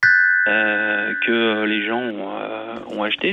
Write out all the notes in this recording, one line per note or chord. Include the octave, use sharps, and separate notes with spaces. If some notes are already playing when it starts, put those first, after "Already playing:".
F#6 G6 A6 B6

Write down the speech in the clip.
que les gens ont, acheté.